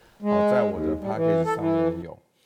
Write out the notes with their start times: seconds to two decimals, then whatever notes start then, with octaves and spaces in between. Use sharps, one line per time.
0.22 G#3
0.70 D#2
1.00 G3
1.15 E3
1.45 A4
1.58 E3